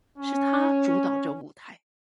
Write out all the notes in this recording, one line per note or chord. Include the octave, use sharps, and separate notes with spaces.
C#4